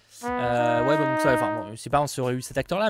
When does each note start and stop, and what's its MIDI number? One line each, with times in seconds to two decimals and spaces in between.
0.23 0.52 59
0.59 1.72 63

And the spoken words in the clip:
Euh, ouais, bon, donc ça, enfin, bon, je sais pas on aurait eu cet acteur-là,